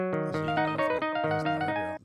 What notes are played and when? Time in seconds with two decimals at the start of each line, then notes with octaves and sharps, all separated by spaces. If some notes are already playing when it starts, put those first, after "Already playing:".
Already playing: F#3
0.13 D#3
0.34 D#3
0.48 F5
0.57 D#4 F#5
0.67 D#5
0.78 D#4 C#5
0.90 B4
1.02 D#4 D#5
1.15 F5
1.24 D#3
1.31 F#5
1.45 D#4 F5
1.61 F#5
1.68 D#4
1.76 G#5